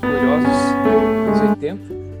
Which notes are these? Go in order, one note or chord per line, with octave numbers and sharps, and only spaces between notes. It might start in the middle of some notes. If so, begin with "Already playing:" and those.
B3
C#4
A3
G#3